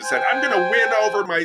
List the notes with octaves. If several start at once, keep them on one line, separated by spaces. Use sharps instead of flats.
C5 G5 G#5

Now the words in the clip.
said, I'm going to win over my